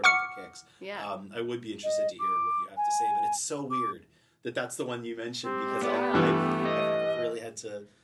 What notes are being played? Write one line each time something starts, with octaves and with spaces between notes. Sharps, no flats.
F#5 C#6 D6 F6 C#7
D#5
D6
G#5
D6
C4 G4
B3 D5
G2 E3 A3
D#5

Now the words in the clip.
it on for kicks. Yeah. um, I would be interested to hear what you have to say. But it's so weird that that's the one you mentioned because I I've I've I've really had to